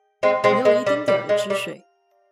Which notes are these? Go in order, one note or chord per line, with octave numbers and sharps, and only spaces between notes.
G#3 C4
G#3 C4
G#3
G3
G3
G#3
G3